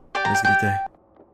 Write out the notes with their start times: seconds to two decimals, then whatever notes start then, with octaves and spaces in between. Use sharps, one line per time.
0.15 G4 D5 G5
0.25 A#5
0.34 G5
0.45 G4 D5 G5